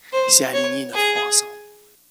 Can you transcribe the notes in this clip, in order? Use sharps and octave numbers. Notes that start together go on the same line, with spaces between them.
C5
C#5
G#4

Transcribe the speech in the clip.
c'est aligner notre foi ensemble.